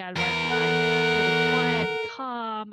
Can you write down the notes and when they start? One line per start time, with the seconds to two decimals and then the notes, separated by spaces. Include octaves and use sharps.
0.16 E2 A#4
0.50 A4 F#5